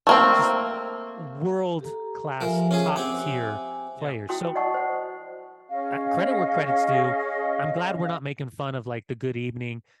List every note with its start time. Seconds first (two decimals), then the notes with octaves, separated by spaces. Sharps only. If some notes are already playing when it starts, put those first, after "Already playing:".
0.07 A3 A#3 C4
1.81 G4 A4 A#5
2.41 F3 A#4 E5 G#5
2.71 C#4 F4 G#4
2.96 C4 G4 F#5
4.29 E4 F#4 G5 C6 D#6
4.55 D5 D#5 F#5 A5 C#6 D#6
4.74 C5 F#5
5.69 C#4 G#4 D#5 F5